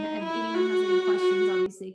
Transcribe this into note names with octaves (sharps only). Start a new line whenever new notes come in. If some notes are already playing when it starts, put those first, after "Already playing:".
Already playing: D#4
E4
F#4
F#4